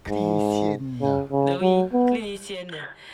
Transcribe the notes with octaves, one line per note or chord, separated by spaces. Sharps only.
G#2
C#3
C#3
F#3
B3